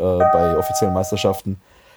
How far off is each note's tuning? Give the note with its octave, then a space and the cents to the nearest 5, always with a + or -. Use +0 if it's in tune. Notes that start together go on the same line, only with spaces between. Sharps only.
D#5 +0 G5 -40